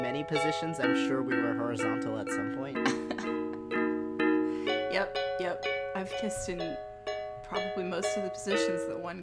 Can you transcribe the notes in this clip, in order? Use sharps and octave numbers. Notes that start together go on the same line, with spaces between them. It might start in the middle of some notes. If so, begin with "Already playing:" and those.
Already playing: G#4 B4 E5 G#5
G#4 B4 E5 G#5
C#4 E4 B4
C#4 E4 B4
C#4 E4 B4
C#4 E4 B4
A#3 D#4 F#4 A#4
A#3 D#4 F#4 A#4
A#3 D#4 F#4 A#4
A#3 D#4 F#4 A#4
G#4 C#5 F#5
G#4 C#5 F#5
G#4 C#5 F#5
G#4 C#5 F#5
G#4 D#5 F#5
G#4 D#5 F#5
G#4 D#5 F#5
G#4 D#5 F#5
E4 A#4 C#5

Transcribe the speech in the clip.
many positions. I'm sure we were horizontal at some point. Yep, yep. I've kissed in probably most of the positions that one